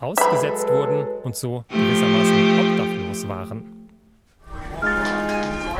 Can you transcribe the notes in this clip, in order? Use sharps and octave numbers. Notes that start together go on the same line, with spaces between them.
F#3 G#3 A4 B4 E5 B5
F3 A3 G4
G#3 D#4 F4 F6 A6